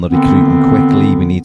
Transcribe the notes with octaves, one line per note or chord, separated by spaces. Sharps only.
D3 D#3 B3 C4